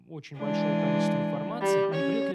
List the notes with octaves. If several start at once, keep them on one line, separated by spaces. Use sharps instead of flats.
E3 G#3 D4
G3
C#4 C#5